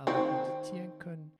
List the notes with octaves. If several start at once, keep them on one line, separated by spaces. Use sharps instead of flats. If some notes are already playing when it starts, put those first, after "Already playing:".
D#3 C4